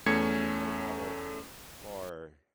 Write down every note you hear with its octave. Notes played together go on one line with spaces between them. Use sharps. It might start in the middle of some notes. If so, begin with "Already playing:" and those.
E2 A3 C#4 G#6 C#7